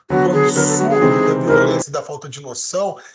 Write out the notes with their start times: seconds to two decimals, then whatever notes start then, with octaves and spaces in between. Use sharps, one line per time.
0.10 D3 F#3 B3 F#4
0.33 G#4
0.55 D3 F#3 B3 A#4
0.67 A4
0.79 F#4
0.90 G#4
1.01 C3 E3 G#3 C4 D#4
1.47 C3 E3 G#3 C4 D#4 A#4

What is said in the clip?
do absurdo e da violência e da falta de noção